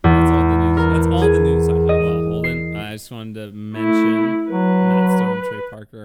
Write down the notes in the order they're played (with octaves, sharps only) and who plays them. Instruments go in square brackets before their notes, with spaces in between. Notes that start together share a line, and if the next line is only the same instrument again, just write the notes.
[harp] E2
A#4
G#4
D#5
C7
[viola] A3 E4
[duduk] F#3 [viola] B4